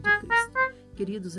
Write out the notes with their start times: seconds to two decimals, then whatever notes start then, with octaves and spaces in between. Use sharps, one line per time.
0.06 G#4
0.31 A#4
0.56 C5